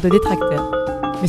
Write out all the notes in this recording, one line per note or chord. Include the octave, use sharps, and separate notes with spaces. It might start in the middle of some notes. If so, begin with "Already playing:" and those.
A4 D6
D#4
C5 D6
D#4 D#6
C5 D#6
D4
D4 D6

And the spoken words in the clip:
de détracteurs. Mais